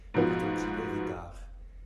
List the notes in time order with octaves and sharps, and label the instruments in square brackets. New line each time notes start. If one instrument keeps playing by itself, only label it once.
[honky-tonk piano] G#2 B2 F3 B3